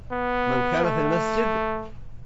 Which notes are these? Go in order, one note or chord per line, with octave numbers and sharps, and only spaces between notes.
B3
A3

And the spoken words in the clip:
من كان في المسجد